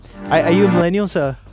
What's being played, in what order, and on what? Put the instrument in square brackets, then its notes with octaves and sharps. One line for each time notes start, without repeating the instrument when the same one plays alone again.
[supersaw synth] A#2 G3 D4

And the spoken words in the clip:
Are, are you a millennial, sir?